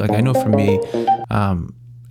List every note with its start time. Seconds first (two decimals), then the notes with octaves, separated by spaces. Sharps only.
0.09 G#2
0.35 C4
0.53 C#3
0.68 A#4
0.94 A#2
1.07 G5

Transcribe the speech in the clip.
Like I know for me, um,